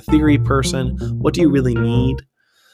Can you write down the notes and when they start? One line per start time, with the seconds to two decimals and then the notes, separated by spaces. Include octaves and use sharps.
0.08 C2 A4
0.27 A#2
0.45 C2
0.64 F3
0.83 C2
1.01 A#2
1.21 C2
1.39 F3
1.57 C2
1.76 A#2 A#4
1.94 C2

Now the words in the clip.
theory person? What do you really need?